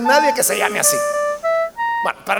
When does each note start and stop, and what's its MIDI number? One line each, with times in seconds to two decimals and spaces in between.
0.05 0.32 81
0.48 0.76 68
0.83 1.12 74
1.14 1.33 74
1.44 1.64 76
1.78 2.06 82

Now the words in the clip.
nadie que se llame así. Para